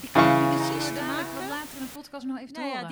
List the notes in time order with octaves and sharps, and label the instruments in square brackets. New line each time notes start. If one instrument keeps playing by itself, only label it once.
[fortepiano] C#3 E3 F5 C#6